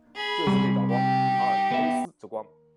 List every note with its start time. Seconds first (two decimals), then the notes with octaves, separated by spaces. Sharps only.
0.16 G#4 B5
0.47 C3 G3
0.90 D#4 G4
1.71 B3 E5